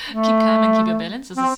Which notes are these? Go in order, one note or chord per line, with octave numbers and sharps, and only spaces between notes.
A3
C4